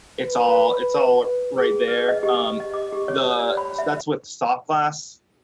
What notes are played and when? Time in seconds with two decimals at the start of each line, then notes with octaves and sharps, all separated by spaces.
0.25 B4
1.58 G#4
1.88 B4
2.08 D#5
2.23 G4
2.60 D#5
2.74 D6
2.92 G4
3.08 C#5
3.39 D5
3.57 B5
3.78 E5